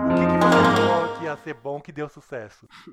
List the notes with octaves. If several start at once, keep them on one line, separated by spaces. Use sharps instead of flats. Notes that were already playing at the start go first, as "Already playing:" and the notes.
Already playing: F2 G#3
F3
D#4
G#3 C4
A#3
G#2
A#3
A#3